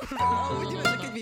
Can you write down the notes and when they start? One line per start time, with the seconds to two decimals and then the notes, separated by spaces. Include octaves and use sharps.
0.19 F2 F#5 B5 C#7
0.49 C3 A3
0.85 F5